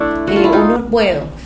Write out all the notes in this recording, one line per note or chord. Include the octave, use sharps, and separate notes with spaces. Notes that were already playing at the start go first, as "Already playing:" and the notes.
Already playing: A3 D4 E4
A3 F#4
F4
E4
D#4 F4